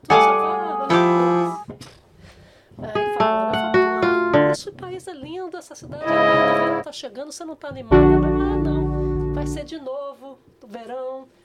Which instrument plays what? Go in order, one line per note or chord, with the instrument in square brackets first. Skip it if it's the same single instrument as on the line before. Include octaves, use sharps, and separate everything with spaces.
[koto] G3 A3 F5 [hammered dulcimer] G#4 [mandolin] F#5 G#5 D6
[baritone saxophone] F3 [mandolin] E4 D6 [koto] G4 G5
[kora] G#4
A3
F#5
F#4
F4
D3
[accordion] G#2 C#3 E4 [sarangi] D#5
[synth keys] A#1 D3 D4 F#4